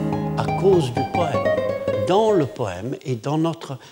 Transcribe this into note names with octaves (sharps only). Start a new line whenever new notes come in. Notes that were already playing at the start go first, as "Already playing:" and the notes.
Already playing: D#2 D#3 G#3 C#4
G#5
G5
G#5
G5
G5
F5
C#5
D#5
C5
C#5
C#5
C5
D#5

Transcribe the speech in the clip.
à cause du poème, dans le poème et dans notre